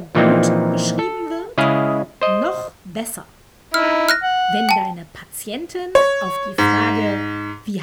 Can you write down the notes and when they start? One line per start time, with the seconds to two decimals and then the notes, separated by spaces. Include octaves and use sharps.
0.15 A#2 E3 F3 A#3 C4 D#4
0.99 A4
1.58 C#3 G#3 E4 G#4 D#5 F5
2.21 C5 D#5
3.74 D#4 E4 F6
4.09 F6 F#6 A#6
4.23 F#5
4.69 G5 A5
5.95 C#5
6.58 G#2